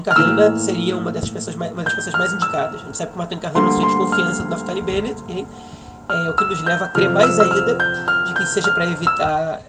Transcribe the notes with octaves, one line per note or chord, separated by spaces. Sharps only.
F6
A2 E3 A#3 E6
G6
F6
E6
D2 D3 G3 A#3 C6
C6
F6
F6
E6
G6
F2 C3 F3 F6
E6
E6
F6
G6
F6
G6
F6
E6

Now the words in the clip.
Kahana seria uma dessas pessoas mais, uma das pessoas mais indicadas. A gente sabe que o Matan Kahana é um sujeito de confiança do Naftali Bennett, okay? é o que nos leva a crer mais ainda de que seja para evitar